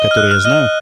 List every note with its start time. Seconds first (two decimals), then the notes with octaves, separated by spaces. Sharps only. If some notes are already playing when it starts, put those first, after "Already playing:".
Already playing: D#5
0.11 F6
0.17 F#6
0.31 F6
0.45 D#5 F6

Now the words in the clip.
которые я знаю.